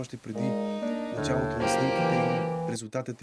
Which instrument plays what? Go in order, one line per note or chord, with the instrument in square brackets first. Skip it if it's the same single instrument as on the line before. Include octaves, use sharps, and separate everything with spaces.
[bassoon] A#2 [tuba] G#3 [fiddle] D#4
[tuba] A#3 [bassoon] D4
[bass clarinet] D#2 [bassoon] A2 [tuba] D3
[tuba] F#1 [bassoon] F3 [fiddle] A#3 G4
[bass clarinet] E3